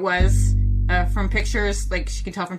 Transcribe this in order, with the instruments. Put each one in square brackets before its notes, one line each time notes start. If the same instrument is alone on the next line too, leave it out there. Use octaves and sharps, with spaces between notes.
[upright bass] G1 E4